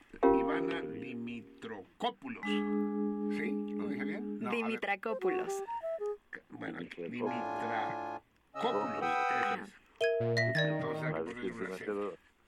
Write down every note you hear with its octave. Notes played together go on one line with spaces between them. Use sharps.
C#4 F4 G4 A#4 F5
G#3 D4 G#4
C5
F#4
G4
A#5
E5
G#4
A2 D4 F4 G#5
C#3 C#4 D#5 E6
B4 F#5 G5 B5 D#6 E6
A#4 E5 G#6 D#7 G7
A#2
E5 A#6 B6
D#3 D5 G#6 A6